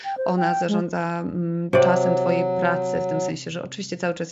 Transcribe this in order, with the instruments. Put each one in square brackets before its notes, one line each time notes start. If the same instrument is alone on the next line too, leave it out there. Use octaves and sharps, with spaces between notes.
[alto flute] G5
C5
G5
G#3
[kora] C3 D5 [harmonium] F#3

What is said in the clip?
ona zarządza mm, czasem twojej pracy, w tym sensie, że oczywiście cały czas